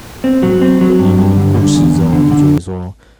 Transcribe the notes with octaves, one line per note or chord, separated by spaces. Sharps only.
C4
F#3
C4
F#3
G2
G2
D3
D3
E2
E2
D3
D3